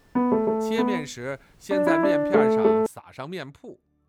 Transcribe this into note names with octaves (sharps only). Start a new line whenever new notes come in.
B3
A3
A3
B3
D4
E4
D4
A3
A3